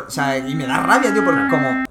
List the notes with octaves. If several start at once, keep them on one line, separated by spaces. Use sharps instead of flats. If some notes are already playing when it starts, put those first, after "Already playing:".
C4
C#4
C4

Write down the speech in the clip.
O sea, y me da rabia, tío, porque Claro. como.